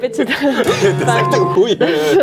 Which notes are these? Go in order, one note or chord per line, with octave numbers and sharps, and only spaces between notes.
C#3 F#3
F4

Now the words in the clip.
beetje dat, dat is echt een goeie.